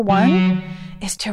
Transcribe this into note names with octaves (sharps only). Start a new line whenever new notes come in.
F#3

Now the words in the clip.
1 is to